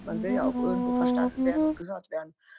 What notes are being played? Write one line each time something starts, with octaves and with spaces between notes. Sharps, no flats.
A3
B3
C4
B3
C4
D#4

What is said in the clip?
Man will ja auch irgendwo verstanden werden und gehört werden.